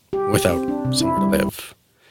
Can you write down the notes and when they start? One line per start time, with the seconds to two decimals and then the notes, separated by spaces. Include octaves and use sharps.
0.13 G4
0.32 G4
0.49 C4
0.68 D4
0.85 C3
1.01 E4
1.17 G3
1.29 G3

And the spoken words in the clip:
without somewhere to live,